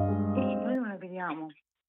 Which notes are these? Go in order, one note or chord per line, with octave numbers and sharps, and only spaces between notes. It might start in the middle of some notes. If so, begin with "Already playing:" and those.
Already playing: G2 D#5 F5
G#3
C4